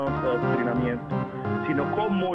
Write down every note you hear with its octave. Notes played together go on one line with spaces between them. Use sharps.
D2 F4
D#4
F4
C3 G3
D2
C3 G3
G#2 F4
D#3 G3